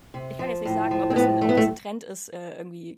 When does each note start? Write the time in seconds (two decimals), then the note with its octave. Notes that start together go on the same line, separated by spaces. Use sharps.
0.14 C3
0.39 F3
0.65 A2
0.91 F3
1.10 C4
1.16 A2 B3
1.41 F3 A3
1.49 B3
1.57 A3